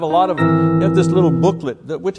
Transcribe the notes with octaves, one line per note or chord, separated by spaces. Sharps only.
D#4
G#1 E3 C4 A#4 E6 A#6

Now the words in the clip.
a lot of, you have this little booklet, that, which